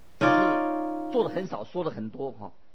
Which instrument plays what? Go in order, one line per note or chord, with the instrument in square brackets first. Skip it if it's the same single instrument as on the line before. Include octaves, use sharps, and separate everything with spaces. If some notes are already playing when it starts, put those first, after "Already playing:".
[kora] C#4 D#4 F4 D5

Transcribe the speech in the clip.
只是做的很少，说的很多，哈，